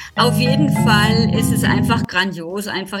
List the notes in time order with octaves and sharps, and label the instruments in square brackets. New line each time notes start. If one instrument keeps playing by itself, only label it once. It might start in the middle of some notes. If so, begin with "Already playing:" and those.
[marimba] G#2 D#3 G#3
C#3 E3 G#3
F2 C#3 F3 A3
A2 F3 G#3
E2 B2 G3 C4
G2 D#3 G#3 B3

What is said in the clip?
auf jeden Fall ist es einfach grandios, einfach.